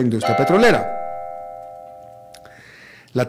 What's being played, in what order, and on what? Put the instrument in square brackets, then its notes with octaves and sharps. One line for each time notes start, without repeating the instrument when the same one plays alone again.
[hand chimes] C5 D#5 F5 G5 E6 C7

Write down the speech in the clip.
industria petrolera. La